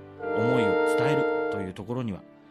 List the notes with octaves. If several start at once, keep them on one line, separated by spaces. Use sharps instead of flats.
D#4 A4 A#4 F5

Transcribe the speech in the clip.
思いを伝えるというところには、